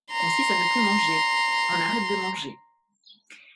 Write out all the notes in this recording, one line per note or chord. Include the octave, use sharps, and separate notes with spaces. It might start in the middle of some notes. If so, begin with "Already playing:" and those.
A#5 C6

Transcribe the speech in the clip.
consiste à ne plus manger. On arrête de manger